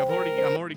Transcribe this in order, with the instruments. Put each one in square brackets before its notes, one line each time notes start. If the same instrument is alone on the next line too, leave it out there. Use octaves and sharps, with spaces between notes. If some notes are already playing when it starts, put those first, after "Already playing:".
Already playing: [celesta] C5 G5
[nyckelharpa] A#4
[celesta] C5